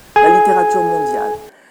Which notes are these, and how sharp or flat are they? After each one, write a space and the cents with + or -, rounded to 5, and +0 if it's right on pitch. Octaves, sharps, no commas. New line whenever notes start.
G#4 +45 G#5 +0